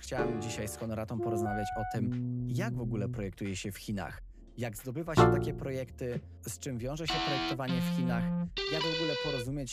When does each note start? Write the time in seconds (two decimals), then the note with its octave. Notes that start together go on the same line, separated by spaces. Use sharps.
0.18 D3 A3 F4 F#4 G#4 D5
1.18 F4
1.46 F#5
1.96 B2
5.17 A#1 F4 F#4 A4 D5 F5
7.10 E4 F#5
7.69 F3
8.58 G4
8.81 B4 B5